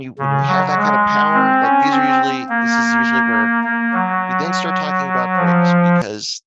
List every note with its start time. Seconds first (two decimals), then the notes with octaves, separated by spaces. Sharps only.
0.19 C#3
0.48 F#3
0.77 G#3
1.34 C4
1.62 C#4
1.91 C4
2.49 A#3
3.64 A#3
3.94 F#3
5.36 F3